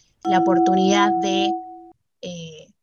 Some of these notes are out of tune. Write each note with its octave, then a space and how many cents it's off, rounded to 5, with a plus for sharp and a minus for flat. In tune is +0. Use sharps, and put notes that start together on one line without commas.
E4 +30 F#5 +0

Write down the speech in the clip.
la oportunidad de eh,